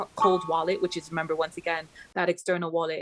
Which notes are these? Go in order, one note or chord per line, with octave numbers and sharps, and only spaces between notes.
A5 C#6 D#6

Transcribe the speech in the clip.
cold wallet, which is remember once again that external wallet.